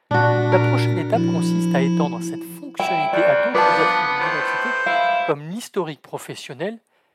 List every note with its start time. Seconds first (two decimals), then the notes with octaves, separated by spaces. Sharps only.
0.11 A#2 D4 F#4
0.52 A#4
1.14 F3 E4
2.80 E4 G5
3.13 F2 D5
3.54 F3 B3 D4 B4 A5 D6
4.20 A2 C5
4.86 E4 F5